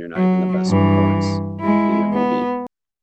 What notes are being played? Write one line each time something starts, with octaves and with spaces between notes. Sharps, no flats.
F#3
G2 E3
G#3 E4
B3